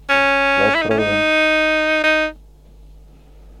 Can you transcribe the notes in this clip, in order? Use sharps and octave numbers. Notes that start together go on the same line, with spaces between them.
C#4
E4
D#4
C#4
D#4
D#4